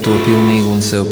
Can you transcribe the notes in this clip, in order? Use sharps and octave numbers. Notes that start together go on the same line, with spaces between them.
A3 F4 B4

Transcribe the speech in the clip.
to pilnīgu un sev